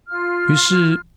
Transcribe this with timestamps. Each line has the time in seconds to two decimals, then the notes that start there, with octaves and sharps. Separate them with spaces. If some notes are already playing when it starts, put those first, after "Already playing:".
0.08 F4 F6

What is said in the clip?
于是，